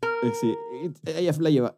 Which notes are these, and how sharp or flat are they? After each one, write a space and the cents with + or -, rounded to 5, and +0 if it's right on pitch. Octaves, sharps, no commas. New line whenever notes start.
A#4 -10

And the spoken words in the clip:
eh, sí, y ella la lleva.